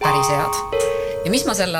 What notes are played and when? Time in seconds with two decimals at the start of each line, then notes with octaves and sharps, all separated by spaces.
0.01 G#4 G5 A#5 C6 C#6 D#6
0.73 A4 A#4 C#5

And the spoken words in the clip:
päris head. ja mis ma selle